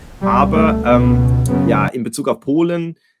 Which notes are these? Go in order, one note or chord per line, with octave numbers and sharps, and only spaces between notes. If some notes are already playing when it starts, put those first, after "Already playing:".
C#2 B2 G3
A3
C#2 B2 B3
F#2 C#3 B3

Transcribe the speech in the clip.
Aber ähm, ja, in Bezug auf Polen